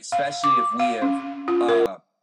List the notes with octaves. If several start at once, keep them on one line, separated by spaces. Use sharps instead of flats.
F5
D6
F5
C#4
F4
A#4